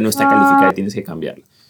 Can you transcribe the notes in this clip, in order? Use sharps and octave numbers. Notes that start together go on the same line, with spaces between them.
C#4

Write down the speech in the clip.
no está calificada y tienes que cambiarla.